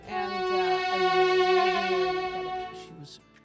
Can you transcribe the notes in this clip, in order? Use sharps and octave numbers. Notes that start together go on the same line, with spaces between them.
F#4